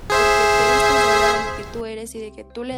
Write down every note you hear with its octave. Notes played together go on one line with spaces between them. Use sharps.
G#4 C5 E5